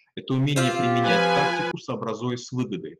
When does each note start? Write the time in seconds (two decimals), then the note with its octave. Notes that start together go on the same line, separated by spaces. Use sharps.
0.56 C4 F4 G4
1.03 F3 B4 G#5